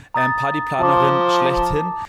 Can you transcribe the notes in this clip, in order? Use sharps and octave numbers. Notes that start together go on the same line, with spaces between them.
A#5 D#6 A6
F3 A5 D6
A5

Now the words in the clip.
ähm, Partyplanerin schlechthin.